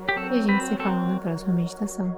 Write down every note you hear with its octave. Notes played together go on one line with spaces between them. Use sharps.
G4
C4 A4
C4 B4
C4 A4